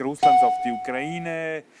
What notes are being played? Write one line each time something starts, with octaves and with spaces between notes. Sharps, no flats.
F#5